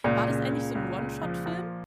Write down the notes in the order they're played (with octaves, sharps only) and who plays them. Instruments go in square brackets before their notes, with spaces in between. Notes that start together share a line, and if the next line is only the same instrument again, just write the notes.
[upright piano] C#2 [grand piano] A#2
[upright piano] C#3
C#2
C#2
C#2
F3
F3